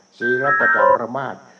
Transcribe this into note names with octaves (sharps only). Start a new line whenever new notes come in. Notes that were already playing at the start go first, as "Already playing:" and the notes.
G6
E6 G#6 A#6
A#5 F6 G6 A6 A#6
C5 C#5 B5 C6